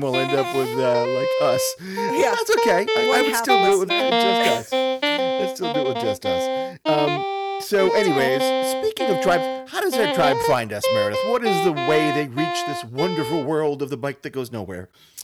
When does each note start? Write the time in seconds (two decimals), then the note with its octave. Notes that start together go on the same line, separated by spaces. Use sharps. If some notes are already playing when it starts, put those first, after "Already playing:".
0.14 F4
0.28 F4
0.37 G4
0.44 F4
0.54 F4
0.64 A4
0.74 A#4
0.94 A#4
1.05 C5
1.97 A#4
2.58 A#4
2.88 A4
3.49 G4
3.90 F4
4.00 C4
4.12 A#3
4.72 C4
5.03 D4
5.18 C4
5.63 A#3
5.74 C4
5.85 C4
5.95 A#3
6.04 C4
6.25 C4
6.86 D#4
6.97 D#4
7.07 F4
7.17 G4
7.79 A4
7.88 A#4
7.99 A4
8.08 G4
8.19 A#3
8.29 C4
8.40 C4
9.00 C4
9.92 C4
10.03 D4
10.12 C4
10.23 C4
10.33 A#4
10.44 A#4
10.84 C5
11.14 C5
11.45 G4
11.77 F4
12.38 F4
12.99 A4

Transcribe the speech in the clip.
We'll end up with uh, like us. Yeah. that's okay. I, I would still do it listener. with just us. Let's still do it with just us. Um, so, anyways, speaking of tribes, how does our tribe find us, Meredith? What is the way they reach this wonderful world of the bike that goes nowhere?